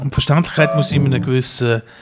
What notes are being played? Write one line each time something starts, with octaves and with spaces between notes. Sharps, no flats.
C6
F#3 C#5 E5 D6
F#2 A2 D3 F3 D4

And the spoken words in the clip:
Und Verständlichkeit muss in einem gewissen